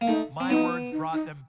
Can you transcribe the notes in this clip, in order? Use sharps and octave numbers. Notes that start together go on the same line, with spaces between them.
A#3
A3 D#4
C4
B3 D#4
D#4
D#4